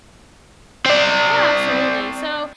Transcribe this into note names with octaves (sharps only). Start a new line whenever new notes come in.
C4 D5